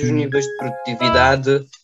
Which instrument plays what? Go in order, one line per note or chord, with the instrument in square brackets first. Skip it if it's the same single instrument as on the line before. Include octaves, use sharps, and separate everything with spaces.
[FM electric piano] B2
G#4 G#6
C5 F5 G#5
[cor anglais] E4 [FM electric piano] D#5
[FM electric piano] E2